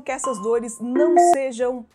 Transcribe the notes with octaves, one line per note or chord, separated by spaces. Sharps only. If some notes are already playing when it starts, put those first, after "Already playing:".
C6
F4
F5